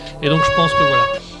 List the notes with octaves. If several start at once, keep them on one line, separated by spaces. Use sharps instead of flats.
C#5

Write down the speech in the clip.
Et donc je pense que voilà.